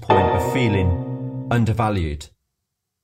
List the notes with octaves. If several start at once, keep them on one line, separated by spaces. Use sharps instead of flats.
C2 B2 F#4 A#4 D#5 A5